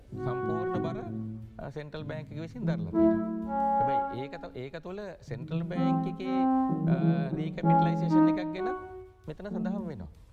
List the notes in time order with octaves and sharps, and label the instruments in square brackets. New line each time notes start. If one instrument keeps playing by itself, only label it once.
[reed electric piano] G#2 C3 [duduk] F#4
[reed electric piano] A2
G#2 C3
A2
G#2 C3
A2 C#3
E3 G#3
[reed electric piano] F#3 A3 [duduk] E4
[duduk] C#4
[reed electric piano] C#3
D#3
E3
F#3
[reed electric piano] E3 G#3 [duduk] C4
[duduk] C4
[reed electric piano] D#3 F#3
E3
F#3
E3 G#3
D#3 F#3
[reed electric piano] E3 G#3 [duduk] C#4
[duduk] D#4
F#4
[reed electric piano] F#3 A3